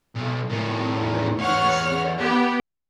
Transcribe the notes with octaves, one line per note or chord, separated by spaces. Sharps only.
B1
A2 D#3
E2
E2 C#5 F#5 C6 F6
B3 G4